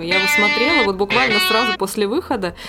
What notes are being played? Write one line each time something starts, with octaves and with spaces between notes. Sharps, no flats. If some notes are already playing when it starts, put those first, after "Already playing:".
D4
C3
F#4